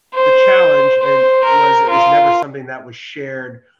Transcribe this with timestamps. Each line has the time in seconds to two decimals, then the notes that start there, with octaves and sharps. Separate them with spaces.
0.15 C5
1.03 C5
1.45 A#4
1.89 F4